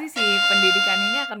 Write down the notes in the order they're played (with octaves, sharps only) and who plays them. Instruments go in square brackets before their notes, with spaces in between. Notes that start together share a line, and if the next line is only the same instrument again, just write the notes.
[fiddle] F5